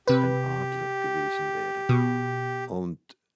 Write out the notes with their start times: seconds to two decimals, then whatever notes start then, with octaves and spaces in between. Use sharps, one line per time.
0.08 C3 G4 B4
1.89 B2